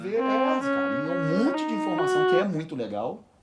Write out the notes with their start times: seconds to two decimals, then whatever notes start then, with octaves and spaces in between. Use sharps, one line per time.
0.18 C4
0.64 C#4
1.09 C#4
1.54 D#4
1.99 F#4